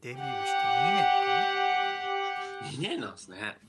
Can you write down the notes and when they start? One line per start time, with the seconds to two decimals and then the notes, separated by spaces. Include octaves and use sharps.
0.17 G4 F#5